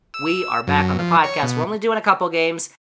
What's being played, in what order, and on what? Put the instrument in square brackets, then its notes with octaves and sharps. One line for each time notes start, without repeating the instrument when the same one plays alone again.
[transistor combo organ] E6
F#2
F3
C#5
B2